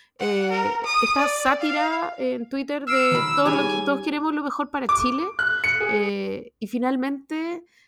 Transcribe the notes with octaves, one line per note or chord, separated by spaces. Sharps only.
F#5
A#4
D#6
D5
F5
E6 F6 C7 D7
D#3 B5
G3 D#4 G4 G#4 C#5 G#5
D6
F#6
C#7
G#4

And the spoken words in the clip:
eh, esta sátira en Twitter de todos, lo, todos queremos lo mejor para Chile eh, y finalmente